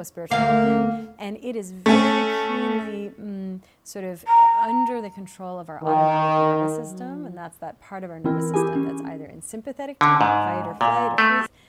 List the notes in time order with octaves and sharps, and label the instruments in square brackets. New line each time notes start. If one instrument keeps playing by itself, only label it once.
[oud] D2 F5 [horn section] A#3
[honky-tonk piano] A3 C#4
[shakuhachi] A#5
[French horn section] D#3
[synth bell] E3 C4 E4 A#4
E4 G4 G#4 G#5
C#4
[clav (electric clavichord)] D3
G#2
A#2
A3